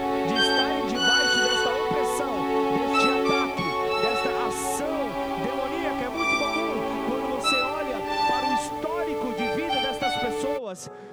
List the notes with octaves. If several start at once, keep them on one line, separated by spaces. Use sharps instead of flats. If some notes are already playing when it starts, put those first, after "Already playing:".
Already playing: A3 C#4 F#4 A4
G6
B3 F#4 A4 F#6
C#4 F#4 A4
E6
D6
C#4 F#4 A4 C#6
E6
C#4 E4 G4
A3 C#4 E4 G4 D6
D4 G4 E6
A5
D4 A4
G5
G5
D4 A4 F#5